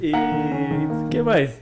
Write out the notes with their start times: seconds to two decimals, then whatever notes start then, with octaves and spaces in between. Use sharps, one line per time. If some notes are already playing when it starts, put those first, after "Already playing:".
0.13 A#3 F#5 A#5
0.32 D#3
0.52 C#4
0.71 D#3
0.90 A#3
1.09 D#3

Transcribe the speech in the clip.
E o que mais?